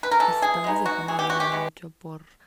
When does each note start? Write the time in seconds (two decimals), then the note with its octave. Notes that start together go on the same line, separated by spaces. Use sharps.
0.03 B4
0.11 A#4
0.20 E3 A4
0.42 G#4
0.64 G#3 B3 D#4
0.86 F#4
1.08 E3 G#4
1.19 G4
1.30 F#4
1.40 G4
1.52 G#3 B3